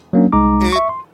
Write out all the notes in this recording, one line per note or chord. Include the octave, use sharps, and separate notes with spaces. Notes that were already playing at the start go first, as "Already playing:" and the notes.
F#3 A#3 C#4 D4
C2 G#3 D#4 A#5 D6
E5 C#6
C6